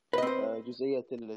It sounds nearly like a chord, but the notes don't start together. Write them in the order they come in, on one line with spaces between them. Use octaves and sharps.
B4 D#5 C4 C5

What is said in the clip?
آه، جزئية